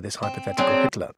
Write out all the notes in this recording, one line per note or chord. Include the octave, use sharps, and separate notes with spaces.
C4
F#3 C4 D4 G#4